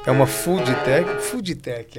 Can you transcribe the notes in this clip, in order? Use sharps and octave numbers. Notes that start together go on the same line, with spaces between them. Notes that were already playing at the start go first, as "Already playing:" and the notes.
Already playing: G#4
A2
B2 G#4
C3
D3
B2
A2
C3